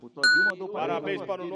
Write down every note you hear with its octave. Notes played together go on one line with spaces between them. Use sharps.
F#6